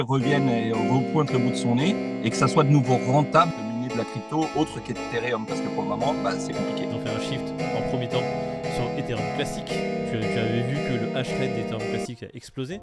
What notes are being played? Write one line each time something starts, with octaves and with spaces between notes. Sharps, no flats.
A#2 G3 C4 F4
A#2 G3 C4 F4
B2 G3 C4 E4
B2 G3 C4 E4
B2 G3 C4 E4
B2 G3 C4 E4
A3 C#4 E4 A4
A3 C#4 E4 A4
A3 C#4 E4 A4
A3 C#4 E4 A4
D#3 G#3 C4 E4 A4
D#3 G#3 C4 E4 A4
D#3 G#3 C4 E4 A4
D#3 G#3 C4 E4 A4
C#3 E3 G#3 B3 E4
C#3 E3 G#3 B3 E4
C#3 E3 G#3 B3 E4
C#3 E3 G#3 B3 E4
E3 G3 A#3 D#4
E3 G3 A#3 D#4
E3 G3 A#3 D#4
E3 G3 A#3 D#4
G3 A#3 D#4 G4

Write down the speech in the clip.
revienne et repointe le bout de son nez et que ça soit de nouveau rentable de miner de la crypto autre qu'Ethereum, parce que pour le moment, bah, c'est compliqué. Ils ont fait un shift en premier temps sur Ethereum classique. Tu, avais vu que le hash rate d'Ethereum classique a explosé.